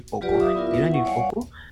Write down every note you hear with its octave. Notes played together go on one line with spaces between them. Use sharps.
F#3 F4 G4 B4 D5
D5 E5 F5 D6 D#6
B3 E4 F4 A#4
B4 E5
E4 F#5 C#6
G3 C#5 D5 F5 F#5 G#5